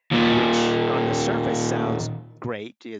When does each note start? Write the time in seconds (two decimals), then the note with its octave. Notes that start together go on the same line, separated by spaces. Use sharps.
0.11 D#2 A#2